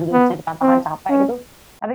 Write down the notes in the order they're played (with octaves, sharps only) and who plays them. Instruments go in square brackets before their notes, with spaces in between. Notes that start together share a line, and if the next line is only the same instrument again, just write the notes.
[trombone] B3
C4
C#4